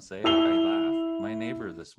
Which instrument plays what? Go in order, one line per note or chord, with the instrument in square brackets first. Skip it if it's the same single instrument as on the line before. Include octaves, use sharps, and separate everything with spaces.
[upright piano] E4 E6 F7 G7